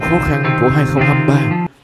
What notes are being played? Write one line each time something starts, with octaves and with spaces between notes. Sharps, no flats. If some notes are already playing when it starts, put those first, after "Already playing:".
Already playing: C3 D#3 C4 F4
C3 D#3 C4 F4
C3 D#3 C4 F4
F3